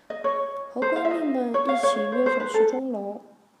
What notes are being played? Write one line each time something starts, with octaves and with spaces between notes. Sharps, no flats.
D#5
C#5
C5
F5
E5
D#5
C#5
F5
C#5
C5
C5
B4
A4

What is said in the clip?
和闺蜜们一起约着去钟楼，